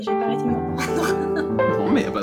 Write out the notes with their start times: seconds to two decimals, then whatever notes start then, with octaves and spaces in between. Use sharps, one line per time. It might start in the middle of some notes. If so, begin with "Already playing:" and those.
0.07 A3 G4
0.28 D3
0.47 E2
0.68 E2
0.88 G3 A4
1.08 G3
1.28 G3
1.50 A2
1.59 C5
1.69 G3 A4
1.89 C2